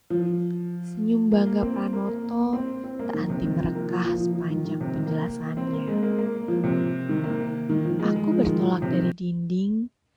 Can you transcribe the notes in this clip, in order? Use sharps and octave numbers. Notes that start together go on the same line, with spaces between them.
F3
A#3
A#3
C4
A#3
A#3
C4
C4
A#3
D#3
C3
D#3
F3
A#3
F3
F3
F3
F3
D#3
D#3
C3
D#3
A#3
C4
A#3
G#3
A#3
A#3
F3
C3
D#3
A#3
D#3
F3
G#3
G#3
F3
D#3
F3
C3
D#3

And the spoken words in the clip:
Senyum bangga Pranoto tak henti merekah sepanjang penjelasannya. Aku bertolak dari dinding